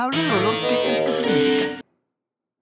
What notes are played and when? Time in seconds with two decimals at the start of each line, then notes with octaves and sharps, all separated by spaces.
0.13 D#3 E3
0.29 A2 D5 F5
0.63 B3 D#5
0.83 D#2
1.24 D3 C4 A#4 F#5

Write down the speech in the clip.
hablo de dolor, ¿qué crees que significa?